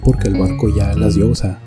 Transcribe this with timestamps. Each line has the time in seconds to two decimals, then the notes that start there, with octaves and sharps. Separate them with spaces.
0.03 G1
0.18 G2
0.34 C#4
0.50 C#3
0.65 D2
0.81 D2
0.97 E3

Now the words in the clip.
porque el barco ya las dio, o sea,